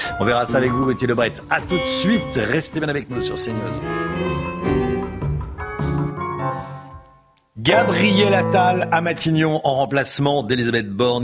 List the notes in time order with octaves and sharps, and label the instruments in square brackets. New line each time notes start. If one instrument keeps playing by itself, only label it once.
[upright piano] F5
D6
A#2
C#6
[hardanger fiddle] C4 C#6
[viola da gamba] F#4
A#2 D#4
E3 F4 G#4
F2 F#3 C5
F#3 B3 G4
[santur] G#4 C#5 F#5
[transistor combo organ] D3 F3 C#4 [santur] D6
[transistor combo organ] F#2 [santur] F4 A#4 C#6
[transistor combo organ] C#3 E5 A5 [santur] C4 B4 A#5
[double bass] A2 E3 [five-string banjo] A#4 C5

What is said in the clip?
On verra ça avec vous, Gauthier Lebret. A tout de suite. Restez bien avec nous sur CNews. Gabriel Attal à Matignon en remplacement d'Elisabeth Borne.